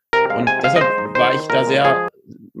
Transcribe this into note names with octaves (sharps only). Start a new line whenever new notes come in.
C3 A#4
G#3 F5
C3 G#5
G#3 F5
D#5
G#3 C5
D#4
D#3 C5
D#3
A#2 A#4
G#3
F3 G#4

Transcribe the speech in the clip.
Und deshalb war ich da sehr